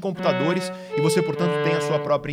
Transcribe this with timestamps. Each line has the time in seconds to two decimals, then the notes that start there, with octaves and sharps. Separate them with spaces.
0.18 F#3
0.91 A4
1.38 D3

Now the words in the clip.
computadores e você, portanto, tem a sua própria